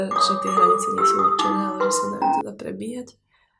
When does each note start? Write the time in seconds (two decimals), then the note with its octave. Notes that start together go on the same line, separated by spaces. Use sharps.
0.11 D6
0.16 C#5 D#6
0.47 D6
0.57 A4 D#6
0.98 G4 E6
1.19 D#6
1.39 D#4 D6
1.80 B4 C6
2.22 C#4 A#5